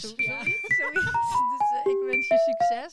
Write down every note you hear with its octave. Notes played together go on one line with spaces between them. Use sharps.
D7
D7
B6
F#6
A#5
B5
G#5
G4
D7
E5
F5